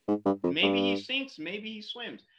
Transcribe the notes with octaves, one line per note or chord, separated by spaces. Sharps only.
G#2
G2
F2
G2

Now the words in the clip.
maybe he sinks maybe he swims